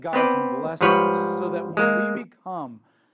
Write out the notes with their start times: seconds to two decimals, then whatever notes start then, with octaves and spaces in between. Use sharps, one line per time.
0.13 B3 C4 B4 D5
0.81 G#2 F3 G3 B4 C#5
1.77 G#3 A#3